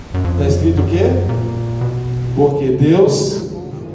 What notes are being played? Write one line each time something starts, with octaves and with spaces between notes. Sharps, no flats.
F#2
F2
F#2
A#2
B2